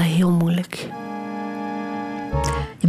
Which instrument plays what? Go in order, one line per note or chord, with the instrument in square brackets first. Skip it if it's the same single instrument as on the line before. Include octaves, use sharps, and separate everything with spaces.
[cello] G#3 D4 [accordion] A#3 G#5
[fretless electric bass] C#2 D3 [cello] A4 [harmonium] A#4 C#5